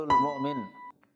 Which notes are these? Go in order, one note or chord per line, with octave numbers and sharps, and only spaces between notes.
B5